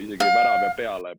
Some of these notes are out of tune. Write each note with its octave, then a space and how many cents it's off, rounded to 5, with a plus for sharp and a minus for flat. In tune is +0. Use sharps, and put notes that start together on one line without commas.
F5 +30